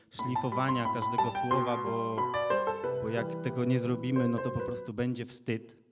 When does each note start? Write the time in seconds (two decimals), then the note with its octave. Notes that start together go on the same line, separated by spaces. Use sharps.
0.19 A2 B5
0.36 A5
0.52 G3 B5
0.69 C6
0.85 A2 B5
1.02 B5
1.18 G3 A5
1.35 G5
1.51 B2 C6
1.84 G3
2.17 B2 B5
2.34 D5
2.50 G3 C5
2.67 A4
2.83 C3 B4
3.17 E3 G3
3.49 C3
3.82 E3 G3
4.15 C3 C5
4.38 C5
4.49 F#3
4.60 B4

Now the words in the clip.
szlifowania każdego słowa, bo, bo jak tego nie zrobimy, no to po prostu będzie wstyd.